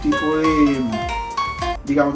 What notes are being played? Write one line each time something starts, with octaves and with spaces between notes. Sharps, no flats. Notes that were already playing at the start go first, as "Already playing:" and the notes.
C#5
C#6
E5
F4
A#4
C#6
F4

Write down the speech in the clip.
tipo de, digamos,